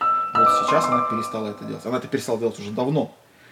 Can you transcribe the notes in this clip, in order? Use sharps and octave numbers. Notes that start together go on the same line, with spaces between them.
E6
E6
D6
C6
C6
D6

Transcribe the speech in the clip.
Вот сейчас она перестала это делать. Она это перестала делать уже давно.